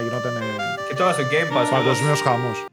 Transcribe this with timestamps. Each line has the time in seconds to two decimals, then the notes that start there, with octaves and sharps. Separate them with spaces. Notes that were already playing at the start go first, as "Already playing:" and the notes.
Already playing: D5
0.40 G4 C5
0.59 F5
0.77 D5
0.96 D5
1.50 D4 A#4
2.05 G4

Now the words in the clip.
Γινόταν Και τώρα στο Game Pass. παγκοσμίως κιόλας, χαμός.